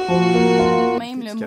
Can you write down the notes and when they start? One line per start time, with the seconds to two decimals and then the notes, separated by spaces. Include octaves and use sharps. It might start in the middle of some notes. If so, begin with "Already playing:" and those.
Already playing: F#4
0.08 F3
0.34 A#3
0.59 F4